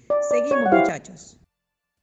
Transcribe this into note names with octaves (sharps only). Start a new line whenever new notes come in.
D5
D5
C#5
F#5
E4 G4 C5 F5